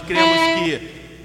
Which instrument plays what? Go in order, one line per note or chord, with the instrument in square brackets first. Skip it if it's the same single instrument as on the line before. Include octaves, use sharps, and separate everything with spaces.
[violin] E4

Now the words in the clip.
cremos que